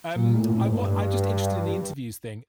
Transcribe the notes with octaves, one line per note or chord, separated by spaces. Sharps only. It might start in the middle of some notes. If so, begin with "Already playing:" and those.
A#2
A2
A2
G2